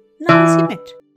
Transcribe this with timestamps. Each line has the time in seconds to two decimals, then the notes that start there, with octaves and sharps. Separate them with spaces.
0.29 E3